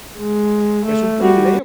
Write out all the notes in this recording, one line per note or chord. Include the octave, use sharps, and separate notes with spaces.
G#3
A3
G3 F#4